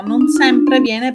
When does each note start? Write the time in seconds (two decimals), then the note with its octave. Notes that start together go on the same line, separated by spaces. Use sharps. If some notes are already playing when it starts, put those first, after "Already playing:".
0.07 D4
0.21 D#4
0.36 F4
0.51 D4
0.67 C4